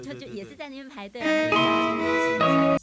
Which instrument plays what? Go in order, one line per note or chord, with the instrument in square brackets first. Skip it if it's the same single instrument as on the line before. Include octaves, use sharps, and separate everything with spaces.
[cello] D#4
[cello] A#3 E4 [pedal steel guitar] G#4 C6
[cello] E4 B4
[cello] E3 C#4 [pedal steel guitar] C#5 D#5